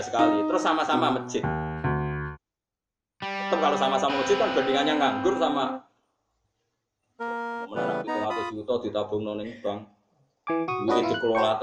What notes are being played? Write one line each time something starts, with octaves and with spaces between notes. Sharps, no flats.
D#4
B2
D#2
D2
G3
C4 B4
A#3 A#4
C#3 E3 G3 A3 B3 B4
B3 D#4 A#5
F4 B5 D#6
E3 G#5 D6
F#4 C#6 D#6
C#4 D4 F#4 B4 D#5
E3 E4 F4
F#6
F#4 C5 G5 C#6